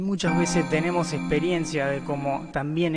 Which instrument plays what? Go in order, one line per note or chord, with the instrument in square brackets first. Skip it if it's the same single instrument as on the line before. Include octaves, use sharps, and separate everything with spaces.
[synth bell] F3 C4 D#4 D7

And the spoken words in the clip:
muchas veces tenemos experiencia de cómo también